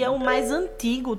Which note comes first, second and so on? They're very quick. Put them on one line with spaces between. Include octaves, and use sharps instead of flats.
C5 C#5 A4 F#5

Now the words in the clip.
e é o mais antigo